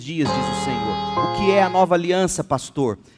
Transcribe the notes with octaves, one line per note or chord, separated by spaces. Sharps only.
D#1 G#4 C5
A#2 C5 C6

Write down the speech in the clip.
dias, diz o Senhor. O que é a nova aliança, pastor?